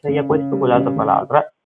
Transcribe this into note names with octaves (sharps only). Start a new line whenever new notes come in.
C#3
C#3
G3
C#3
C#3